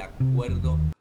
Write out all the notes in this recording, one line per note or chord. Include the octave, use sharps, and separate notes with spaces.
C3
F1
D#2